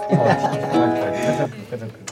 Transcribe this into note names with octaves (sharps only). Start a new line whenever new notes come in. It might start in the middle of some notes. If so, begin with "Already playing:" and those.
Already playing: G#3
C#3
B3
G#3
B3 E4
G#3
B2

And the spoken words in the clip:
Pode. Pode, pode. Fica tranquilo, fica tranquilo.